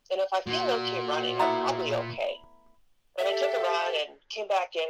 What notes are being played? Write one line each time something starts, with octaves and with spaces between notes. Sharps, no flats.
A#2 F#4
A3 B3 E4 A#5
G4 A4 E5